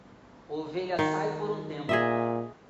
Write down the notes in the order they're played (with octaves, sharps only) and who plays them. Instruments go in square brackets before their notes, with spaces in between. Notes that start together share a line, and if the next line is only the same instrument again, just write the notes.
[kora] D#3
[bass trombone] A#2 [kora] G#4 D#5 E5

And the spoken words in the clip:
Ovelha sai por um tempo.